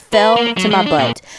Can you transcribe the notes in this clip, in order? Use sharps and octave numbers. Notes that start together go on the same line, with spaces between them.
B4
A#3
F#3
G#3
D4
A#2